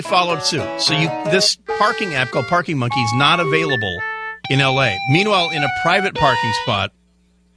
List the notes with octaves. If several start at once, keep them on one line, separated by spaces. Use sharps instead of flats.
E3 E4
F#3 D4
E3 C#4 D#4 E4
C#3 F3 A3
D3 D#4
G#3 F#4
G4 A4 G#5
G4 F5
G#5 C#6
G4
A6
A4
G5
F#5
B4 A#5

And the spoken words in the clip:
followed suit. So you this parking app called Parking Monkey is not available in L.A. Meanwhile, in a private parking spot,